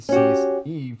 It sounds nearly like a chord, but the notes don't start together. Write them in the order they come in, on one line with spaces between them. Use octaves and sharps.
C#4 F#4 G4